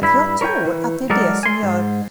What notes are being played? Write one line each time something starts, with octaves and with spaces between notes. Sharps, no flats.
G2 E4 B5
A#4 C#5 E5 G5 G#5
E3
F#3 G#3 D#4 A4 A#4 D5
G#5 C6
G#2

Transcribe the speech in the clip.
att jag tror att det är det som gör